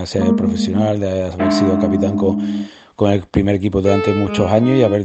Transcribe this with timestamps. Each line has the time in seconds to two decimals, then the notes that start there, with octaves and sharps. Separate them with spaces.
0.19 G#3 A#3
1.40 G#2 D4 E5
3.86 A4
4.29 G#3
4.61 D#4